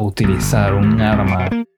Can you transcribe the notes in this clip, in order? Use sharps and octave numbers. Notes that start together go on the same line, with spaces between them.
B1
G1
G#1
C2
D#2
D2
C2
A#2
B2
A#3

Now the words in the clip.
utilizar un arma,